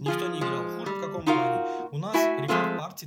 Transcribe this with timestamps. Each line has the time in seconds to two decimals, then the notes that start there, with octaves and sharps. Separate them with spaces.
0.06 F3 F4 G#4
0.41 F3 G#3
0.86 G3
1.26 D#4 F4 F#4 A#4 F5
2.13 A3 E4 F#4 E5 G#5
2.48 F3 G#3 A3 C4 F4